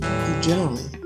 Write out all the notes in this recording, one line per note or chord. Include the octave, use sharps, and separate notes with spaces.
A2 E3 F#3 G3